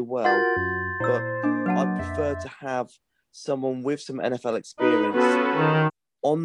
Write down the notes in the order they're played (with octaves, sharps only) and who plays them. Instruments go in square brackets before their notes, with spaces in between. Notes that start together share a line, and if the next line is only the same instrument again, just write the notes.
[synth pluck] F4 F#4 [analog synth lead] A#4 [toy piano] F#5 [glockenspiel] C6 G6 A6
[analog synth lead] F#2
[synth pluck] A#2 [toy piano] E4 D5 E6 [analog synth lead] C5
[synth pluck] A#3 D#5 D6 [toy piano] D4
[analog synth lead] F#3 [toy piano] B4 F#5 A5
[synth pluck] F2 [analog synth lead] E5
[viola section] D#4 B4
B3 C#4 F4 F#4 A4 B4
D#3